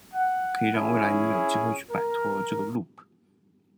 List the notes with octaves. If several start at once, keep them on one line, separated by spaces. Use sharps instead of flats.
F#5
C#4 E4 G#4
A#4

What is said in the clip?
可以让未来你有机会去摆脱这个 loop。